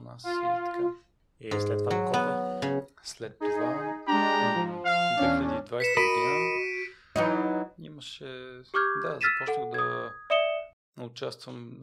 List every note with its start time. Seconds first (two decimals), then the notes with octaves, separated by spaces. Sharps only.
0.24 F4
1.51 G#2
1.91 F#3
2.14 B3
2.62 C#3
3.40 D#4 G#4
4.07 G#3 D4 G4 A#5
4.55 F3
4.86 F5
5.17 E2 C#4 D4
5.80 B4 B6 C#7 E7
5.97 F#4 A#4 D#5 B5 D7 D#7
7.16 E3 F#3 D#4
8.74 G4 C#6 D6 F6 G6 G#6
9.21 E6 F6 A6 B6 D#7 E7
9.47 A4 F#5
9.74 D#6 G#6
10.30 D5 E5 D#6 C#7 E7 G7